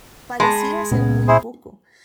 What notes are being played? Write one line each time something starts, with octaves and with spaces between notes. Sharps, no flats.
G#3 A5 B5 C6
C#2 A#2 B3
E4 G#4 C5